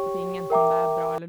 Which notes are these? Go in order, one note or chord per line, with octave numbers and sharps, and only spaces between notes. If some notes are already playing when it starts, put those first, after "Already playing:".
Already playing: G4 C#5 G5 C#6
A#4 E5 G5 A#5 D6